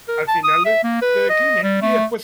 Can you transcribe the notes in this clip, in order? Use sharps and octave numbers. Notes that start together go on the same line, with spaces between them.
A#4
A5
D#6
E5
A#3
B4
D#5
G3
A3